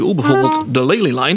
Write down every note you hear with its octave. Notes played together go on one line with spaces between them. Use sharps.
D4
G4
D#4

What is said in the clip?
Hoe bijvoorbeeld de Lelylijn.